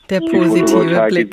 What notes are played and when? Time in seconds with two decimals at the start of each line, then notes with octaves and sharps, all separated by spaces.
0.19 E4
0.58 C#4 D#4 F#4